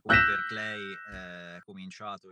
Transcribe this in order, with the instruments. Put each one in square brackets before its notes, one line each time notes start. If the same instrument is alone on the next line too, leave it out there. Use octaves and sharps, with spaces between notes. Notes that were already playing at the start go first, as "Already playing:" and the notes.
[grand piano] E6 F#6 G6 A#6 B6 E7